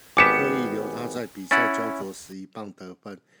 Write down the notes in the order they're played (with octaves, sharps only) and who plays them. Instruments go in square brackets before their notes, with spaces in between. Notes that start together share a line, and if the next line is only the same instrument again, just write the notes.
[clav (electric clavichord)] G#1 B3 G4 [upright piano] G#5 C#7 E7 [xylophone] D6 B6
[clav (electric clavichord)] C#4 E4 F#5 [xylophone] A6